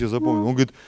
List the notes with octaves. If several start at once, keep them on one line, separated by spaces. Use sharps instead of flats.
D#4